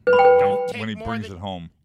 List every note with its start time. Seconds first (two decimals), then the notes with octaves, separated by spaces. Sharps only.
0.07 B4
0.13 B5
0.19 G5
0.25 B4